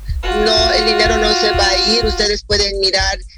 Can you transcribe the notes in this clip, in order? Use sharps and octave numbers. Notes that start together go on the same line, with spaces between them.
F4 F#4